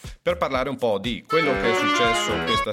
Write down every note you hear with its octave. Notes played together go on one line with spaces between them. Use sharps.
A4
G2
F#3
D4
F4
G#3
E2
C#5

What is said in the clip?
per parlare un po' di quello che è successo questa